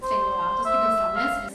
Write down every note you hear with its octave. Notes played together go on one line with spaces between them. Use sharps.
C5
E5
F5